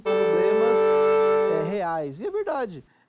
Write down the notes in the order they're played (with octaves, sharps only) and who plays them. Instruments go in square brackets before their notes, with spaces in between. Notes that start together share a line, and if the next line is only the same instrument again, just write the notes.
[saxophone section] G3 A4